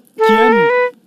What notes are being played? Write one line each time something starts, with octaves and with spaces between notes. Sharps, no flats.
A4
A#4
B4